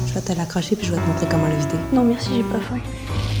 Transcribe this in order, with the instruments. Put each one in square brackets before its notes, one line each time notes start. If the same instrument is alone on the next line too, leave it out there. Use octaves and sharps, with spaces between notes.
[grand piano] F#2 [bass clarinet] E4
[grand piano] G3